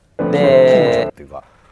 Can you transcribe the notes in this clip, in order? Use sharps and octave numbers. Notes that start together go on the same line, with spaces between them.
D3 F3 A3 C4 B4 D5
C5 E5
E5 G5
C5 E5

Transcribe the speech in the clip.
でていうか